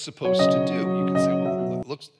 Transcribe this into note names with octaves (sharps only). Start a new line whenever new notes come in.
F#3 C#5
C#3 D#5
C#3
F#3
F#3
C#3
C#3 D#5
F#3
F#3 E5
B2